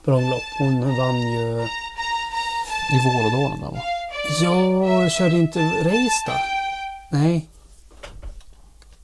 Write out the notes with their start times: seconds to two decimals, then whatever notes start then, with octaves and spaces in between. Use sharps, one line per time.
0.16 A5
0.88 A#5
1.60 A#5
1.96 A#5
2.32 A#5
2.68 A5
3.75 F5
4.12 D5
4.83 E5
5.56 A5
5.91 A5
6.28 G5